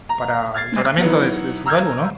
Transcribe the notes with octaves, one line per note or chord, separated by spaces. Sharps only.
A#5
F6 G#6 A6 C7
F#3 B3 D#4 E4
A#5 E6 F6 G6 G#6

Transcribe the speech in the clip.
para el tratamiento de, su salud, ¿no?